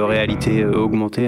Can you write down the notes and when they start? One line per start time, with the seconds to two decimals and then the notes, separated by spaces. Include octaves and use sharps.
0.10 C#2 F#2
0.28 F1 B2
0.44 A#2 C#3
0.75 F4